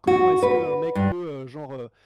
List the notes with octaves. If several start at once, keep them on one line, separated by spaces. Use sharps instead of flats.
F#4
B4
G2